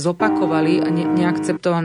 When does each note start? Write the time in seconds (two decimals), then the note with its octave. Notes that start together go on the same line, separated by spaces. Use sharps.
0.20 G#2 G4
0.63 D#3
1.04 G#2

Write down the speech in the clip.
zopakovali a ne, neakceptoval